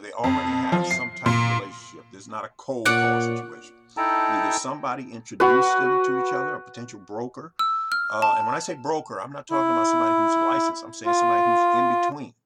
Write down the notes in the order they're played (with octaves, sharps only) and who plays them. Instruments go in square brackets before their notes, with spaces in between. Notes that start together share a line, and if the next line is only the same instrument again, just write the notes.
[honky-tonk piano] F2
F3
C7
A#2
[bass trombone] A#2 [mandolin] C#5 D5 F#5
[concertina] D#4 E4 A4 G5 A5 A#5
[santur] F#4 B4
[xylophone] E6
F6
A5
[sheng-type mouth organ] E4
F4